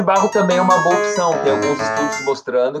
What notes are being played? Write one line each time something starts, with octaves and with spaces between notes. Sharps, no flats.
E5
A#5
B3
C#5
G#3
B5
C#2
G#2
C4
A2
A3
F5